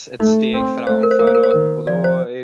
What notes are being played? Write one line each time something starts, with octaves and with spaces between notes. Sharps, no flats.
A3 D#4
C4
A3 C5
A#4
C5
A#3 A#4
C5
A#4
C5
D#3 A#4
F3 D5
C5